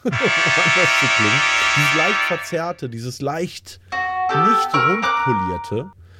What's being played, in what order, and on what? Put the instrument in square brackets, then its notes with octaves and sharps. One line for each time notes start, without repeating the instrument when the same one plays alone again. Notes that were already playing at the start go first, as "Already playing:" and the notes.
[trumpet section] D#4 F4 G4 C#5 D5 E5
[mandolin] F#4
B3 F#4 G4 A4
A#4 C#6 E6
A#4 A#5 D6 F#6